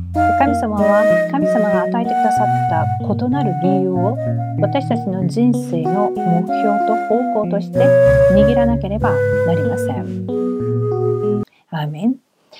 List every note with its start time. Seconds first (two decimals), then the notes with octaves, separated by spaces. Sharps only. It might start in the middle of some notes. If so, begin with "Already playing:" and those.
Already playing: F2
0.16 D#4 F5
0.47 A#3
0.79 G#3 D#5
1.11 F3
1.42 F#3 D#5
1.73 F#3
2.05 A#3 F#5
2.37 B2
2.69 G#2
3.00 A#3
3.32 C#3 F#5
3.64 C#4
3.95 A#2 F5
4.16 D#5
4.27 A#2
4.37 F5
4.58 D#3 F#5
4.91 A#3
5.22 C#3
5.54 B3
5.85 F#4 F#5
6.16 G#3 F#5
6.48 C#4 F5
6.80 F4
7.12 B3
7.44 F3
7.75 B2 C#5
8.06 C#2
8.38 C#3
8.70 C#3
9.02 G#2 B4
9.33 G#2
9.65 A#3
9.97 F#3
10.28 B3 G#4
10.60 A#2
10.91 F#4
11.23 G#3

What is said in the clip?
神様は神様が与えてくださった異なる理由を私たちの人生の目標と方向として握らなければなりません。アーメン